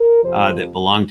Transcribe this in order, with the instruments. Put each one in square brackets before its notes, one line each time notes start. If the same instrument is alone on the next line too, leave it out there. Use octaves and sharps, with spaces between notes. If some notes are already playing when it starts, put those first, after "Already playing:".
Already playing: [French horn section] A#4
F2 C3 F3 C5